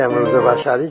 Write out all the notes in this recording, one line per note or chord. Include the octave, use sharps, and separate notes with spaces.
D3 D5
D3 C5
G3 A#4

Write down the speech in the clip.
امروز بشری